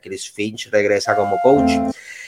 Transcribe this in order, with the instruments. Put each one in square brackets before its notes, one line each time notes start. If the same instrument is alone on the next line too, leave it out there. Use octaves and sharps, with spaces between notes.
[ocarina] F5
[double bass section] E2 A3 C4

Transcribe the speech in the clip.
Chris Finch regresa como coach.